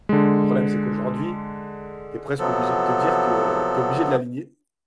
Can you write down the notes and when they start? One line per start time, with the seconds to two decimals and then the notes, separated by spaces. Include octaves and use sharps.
0.09 D3 G#3
2.39 C3 F3 F#3 B3 A4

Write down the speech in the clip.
Le problème, c'est qu'aujourd'hui, tu es presque obligé de te dire que tu es obligé de l'aligner